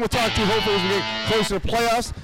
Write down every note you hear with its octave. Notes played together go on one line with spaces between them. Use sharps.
A#2
A2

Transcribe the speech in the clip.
We'll talk to you hopefully as we get closer to playoffs.